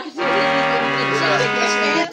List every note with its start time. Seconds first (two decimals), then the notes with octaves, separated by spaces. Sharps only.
0.18 D#3 G3 A#3 C#4
0.77 C#3 G3 C#4 G#4
1.36 G#3 B3 D#4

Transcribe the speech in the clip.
marzo y hoy es diciembre. O sea, Casi, ¿Qué casi. pedo?